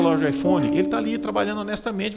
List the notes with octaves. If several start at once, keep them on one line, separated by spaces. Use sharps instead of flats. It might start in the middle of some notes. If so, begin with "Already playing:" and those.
Already playing: C#4
D4